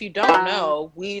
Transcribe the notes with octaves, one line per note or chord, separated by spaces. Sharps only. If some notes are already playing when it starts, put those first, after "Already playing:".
G4
E3
F#3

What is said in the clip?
you don't know, we